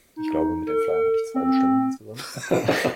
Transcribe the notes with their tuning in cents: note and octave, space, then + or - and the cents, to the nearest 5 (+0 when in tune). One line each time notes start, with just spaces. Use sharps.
D#4 +10
A4 +45
C4 +15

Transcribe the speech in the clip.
ich glaube, mit den Flyern hatte ich zwei Bestellungen insgesamt.